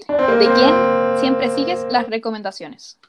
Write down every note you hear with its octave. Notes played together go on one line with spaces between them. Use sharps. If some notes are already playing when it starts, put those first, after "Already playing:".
D4
C4
A#3
C4
C4